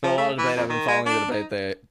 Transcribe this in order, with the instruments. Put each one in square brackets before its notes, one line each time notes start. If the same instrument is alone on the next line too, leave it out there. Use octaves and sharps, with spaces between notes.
[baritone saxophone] F3
A3
E3
F2
D#3
G#3
D4
D#4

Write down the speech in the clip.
been a lot of debate. I've been following the debate that,